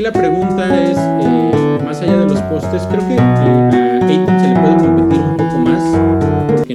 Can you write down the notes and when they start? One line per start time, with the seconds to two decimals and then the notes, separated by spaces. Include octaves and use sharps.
0.15 F#4
0.42 G3
0.70 C#4
0.97 E3
1.25 B3
1.53 D3
1.79 D3
2.08 G3
2.34 F#2
2.63 F#2
2.90 F#3
3.17 B2
3.46 F#4
3.73 F#4
4.01 F#3
4.28 F#3
4.55 E3
4.83 F#2
5.11 E3
5.39 E3
5.66 E3
5.93 F#2
6.21 D3
6.49 A#3